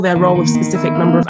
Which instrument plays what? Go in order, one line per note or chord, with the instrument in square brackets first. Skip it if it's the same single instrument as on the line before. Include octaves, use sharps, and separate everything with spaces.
[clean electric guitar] D#3 [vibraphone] B3
[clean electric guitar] D#3 [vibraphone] A#3
[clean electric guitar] D#3
[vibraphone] B3 [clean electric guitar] E4
[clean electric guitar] A#3
[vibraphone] D#4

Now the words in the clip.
their role with specific number of